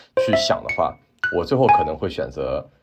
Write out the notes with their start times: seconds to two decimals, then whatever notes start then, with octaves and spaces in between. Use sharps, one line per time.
0.17 C5
0.33 E5
0.69 C#7
1.24 F#6
1.69 G#5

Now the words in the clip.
去想的话，我最后可能会选择